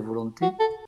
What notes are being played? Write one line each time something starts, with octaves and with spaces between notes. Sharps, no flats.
F#4
A4